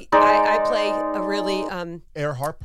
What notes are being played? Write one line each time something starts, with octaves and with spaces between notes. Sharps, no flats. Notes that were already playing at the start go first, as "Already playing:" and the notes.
G#3 D#4 C5 D5